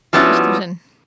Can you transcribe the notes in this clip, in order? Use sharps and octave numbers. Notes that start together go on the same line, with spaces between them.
F3 G3 B3 C#4 E4 F#4